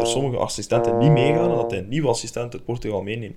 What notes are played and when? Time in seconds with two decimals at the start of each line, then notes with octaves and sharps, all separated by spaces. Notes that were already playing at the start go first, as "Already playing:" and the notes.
Already playing: A#2
0.73 A#2